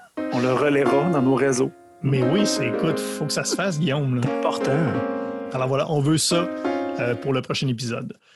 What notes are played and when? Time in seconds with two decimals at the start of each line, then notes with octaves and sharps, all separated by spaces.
0.17 C4 D#4
0.86 C#4 F4
2.16 C#4
2.21 C4 D#4
2.38 C4 D#4
2.56 G#3
2.73 G3 A#3
2.89 G#3 C4
4.26 A#3 C#4
4.61 G#3 C4
4.87 C4
4.94 A#3 C#4
6.31 C4 D#4
6.64 C#4 F4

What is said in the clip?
On le relaiera dans nos réseaux. Mais oui, c'est écoute, faut que ça se fasse, Guillaume. là. Important. Alors voilà, on veut ça euh, pour le prochain épisode.